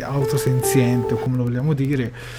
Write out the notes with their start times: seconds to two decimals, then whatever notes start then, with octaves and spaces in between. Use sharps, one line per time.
0.21 A4
0.63 G4
1.04 A4